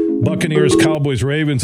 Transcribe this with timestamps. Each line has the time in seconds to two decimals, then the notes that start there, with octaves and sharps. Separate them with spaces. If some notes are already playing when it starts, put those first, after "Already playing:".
Already playing: E4 G#4
0.08 A3 C#4
0.23 F#3
0.39 B3
0.55 F#3 F#4 A4
0.71 B3 E4 G#4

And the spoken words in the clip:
Buccaneers, Cowboys, Ravens.